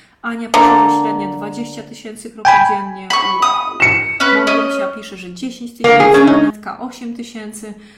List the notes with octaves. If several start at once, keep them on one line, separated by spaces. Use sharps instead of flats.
D3 A#3
G5 G#5 B5
B5 C#6
D#6
C#7 E7
C#4 B4
C#4 D#5
A#3
G#4
C#4
D#4